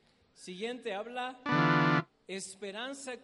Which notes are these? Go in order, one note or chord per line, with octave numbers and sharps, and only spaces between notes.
D3 E3 B3 D4 F4